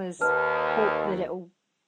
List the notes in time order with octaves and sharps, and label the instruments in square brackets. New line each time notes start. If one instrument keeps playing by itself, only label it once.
[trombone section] D#2 [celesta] B4 A5 F6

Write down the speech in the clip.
as hope that it'll